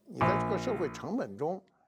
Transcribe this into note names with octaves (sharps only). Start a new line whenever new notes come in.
A#1